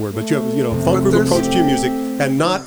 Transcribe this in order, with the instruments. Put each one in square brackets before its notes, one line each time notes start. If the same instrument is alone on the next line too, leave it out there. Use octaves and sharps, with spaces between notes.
[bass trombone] A3
[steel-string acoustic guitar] F2 C3
C4 G4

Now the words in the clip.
word, but you have you know funk groove approach to your music, and not